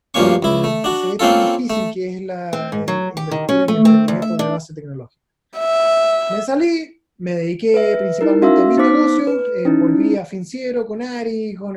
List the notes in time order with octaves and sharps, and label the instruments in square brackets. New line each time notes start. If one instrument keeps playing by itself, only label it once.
[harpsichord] D2 G2 F3 A#3 C#4 C#6
C#2 E4
A3
D4 F#4
A#3 C4 C#4 F4 A4
A3
[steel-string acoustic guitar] C4
G#2
F#3
G4
D#3
C#4
A3
C4
D2
E5
D4
[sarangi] E5
[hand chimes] B4 E5
D#4 E4 A#4
C#4 F#4 E5 F5 E6
B3 D#4 C5 D6 B6
B4
C#4 D#4 E4